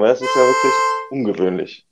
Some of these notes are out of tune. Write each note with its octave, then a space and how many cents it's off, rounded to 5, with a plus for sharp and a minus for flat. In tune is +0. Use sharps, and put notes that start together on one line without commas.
A4 +10 C5 +0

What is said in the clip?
Weil es ist ja wirklich ungewöhnlich.